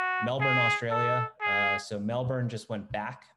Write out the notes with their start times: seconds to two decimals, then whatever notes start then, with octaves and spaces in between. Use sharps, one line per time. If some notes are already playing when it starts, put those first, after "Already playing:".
Already playing: F#4
0.41 G#4
0.91 A4
1.41 G#4